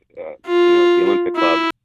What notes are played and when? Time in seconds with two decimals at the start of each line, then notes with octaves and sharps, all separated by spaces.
0.47 F4
1.36 E4